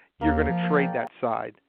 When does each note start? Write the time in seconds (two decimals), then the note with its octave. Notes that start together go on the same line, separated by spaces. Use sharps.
0.21 D#2 A#3
0.49 F3
0.63 A#3
0.76 G#4 D5 G5